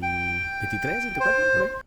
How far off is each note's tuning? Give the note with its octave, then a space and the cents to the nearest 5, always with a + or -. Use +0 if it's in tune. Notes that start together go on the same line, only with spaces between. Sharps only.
G5 +5
C5 +15